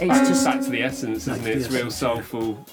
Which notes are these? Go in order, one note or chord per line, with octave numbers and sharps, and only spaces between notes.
C4 C#4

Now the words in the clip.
back, just it's back to the essence, isn't it? It's real essence, yeah. soulful,